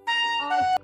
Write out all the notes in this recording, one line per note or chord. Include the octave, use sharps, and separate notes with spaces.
A#5
F#5